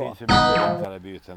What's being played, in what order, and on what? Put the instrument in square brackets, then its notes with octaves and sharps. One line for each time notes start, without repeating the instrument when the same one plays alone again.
[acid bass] B3 [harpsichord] D#4 F#5 B5
[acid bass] F3